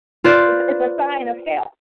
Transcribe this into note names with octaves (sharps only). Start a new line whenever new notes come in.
F4 B4 C5 D5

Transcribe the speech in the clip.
It's, it's a sign of health.